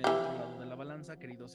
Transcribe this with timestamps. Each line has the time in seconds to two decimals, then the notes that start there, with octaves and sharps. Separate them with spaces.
0.04 E3 G4